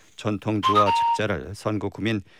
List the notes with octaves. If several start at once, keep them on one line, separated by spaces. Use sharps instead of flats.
C6
D#6
A#5